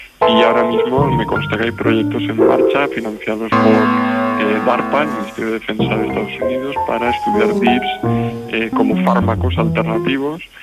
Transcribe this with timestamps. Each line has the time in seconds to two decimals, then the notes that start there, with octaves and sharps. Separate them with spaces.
0.21 A4 B4 E5 G#5 A5 C6
0.74 A4 A#4
0.98 C2 D3 E3 A#5
1.35 G2 F6
1.84 A2 D4
2.38 E4 F#4 G4 A4 A#4 C5
3.52 A2 B3 C#5 C6
5.79 C2
6.10 C7
6.42 C5
6.76 A5
7.06 G#5
7.34 G#3
7.52 G3
7.67 F#5
8.03 A#2
8.73 C4
8.92 F#3
9.22 G2
9.37 F2
9.57 E3
9.95 F4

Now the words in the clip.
y ahora mismo me consta que hay proyectos en marcha financiados por eh, DARPA, el Ministerio de Defensa de Estados Unidos, para estudiar DIPS como fármacos alternativos